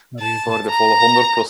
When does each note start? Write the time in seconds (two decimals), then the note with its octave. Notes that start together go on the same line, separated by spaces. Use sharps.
0.20 A5
0.70 A#5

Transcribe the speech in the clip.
voor de volle